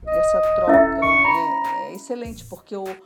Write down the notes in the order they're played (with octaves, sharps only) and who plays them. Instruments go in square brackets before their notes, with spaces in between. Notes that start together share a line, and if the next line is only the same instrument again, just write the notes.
[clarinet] D#5
[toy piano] C#4 E4 E5 [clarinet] A4
[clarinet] C#6
[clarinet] A#5 [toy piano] B5